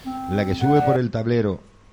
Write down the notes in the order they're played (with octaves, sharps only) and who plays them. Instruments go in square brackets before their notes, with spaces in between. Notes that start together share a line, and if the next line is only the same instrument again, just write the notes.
[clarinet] C4
[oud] A3 [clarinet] F#5
[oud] D3 F3